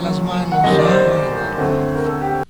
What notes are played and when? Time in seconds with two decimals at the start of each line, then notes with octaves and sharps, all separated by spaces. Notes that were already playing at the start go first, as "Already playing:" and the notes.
Already playing: F#1 F#2 F#3
0.52 F#5
0.64 G1 F#2 D#3 G3 D#5
0.79 D5
0.87 C5
1.58 D2 D3 A3 C4
1.95 A#4
2.05 A4
2.22 G4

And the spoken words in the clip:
las manos. Ay, no, no, no, no.